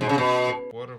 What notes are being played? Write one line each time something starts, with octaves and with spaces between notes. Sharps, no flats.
G#2
C#3
B2